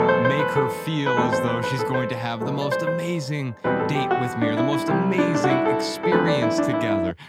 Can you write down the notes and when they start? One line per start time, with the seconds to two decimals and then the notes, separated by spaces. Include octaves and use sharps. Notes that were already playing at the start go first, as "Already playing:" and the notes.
Already playing: E2 B2 F#3 A3 A4
0.09 C5
0.25 C5
0.39 B4
0.56 A4
1.06 B4
1.17 E2 B2 A3 C4 A4
1.32 C5
1.48 B4
1.63 B4
1.79 A4
1.94 C5
2.40 B2 F#3 A3
2.61 D5
2.71 C5
2.87 C5
3.64 E2 B2 G3 C4 B4
3.79 A4
3.95 G4
4.11 F#4
4.42 D4
4.57 E4
4.72 E4
4.87 C2 C3 G3
5.18 D4
5.35 D4
5.44 F#4
5.49 E4
5.65 A4
6.03 A4
6.12 E2 D3 F#3 A3 C4 B4
6.27 D5
6.42 E4
6.58 D4
6.73 E4
6.89 E4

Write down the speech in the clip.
make her feel as though she's going to have the most amazing date with me or the most amazing experience together.